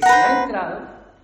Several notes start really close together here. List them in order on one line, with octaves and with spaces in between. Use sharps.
F#5 A#5 B4 C5